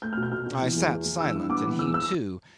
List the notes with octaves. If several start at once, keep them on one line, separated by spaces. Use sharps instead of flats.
A3 G6
F6
B2
G6
B2 F6
B2
E3
E2
E2
E2
E4 E6
G2
B3 D6
E3
E2 E6
E6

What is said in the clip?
I sat silent, and he too,